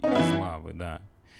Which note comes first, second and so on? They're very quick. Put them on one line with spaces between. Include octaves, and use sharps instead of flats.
D#4 C#4 B3 E4 E3